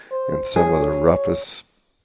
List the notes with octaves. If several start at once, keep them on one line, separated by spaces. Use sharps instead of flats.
C5
G#4 C#5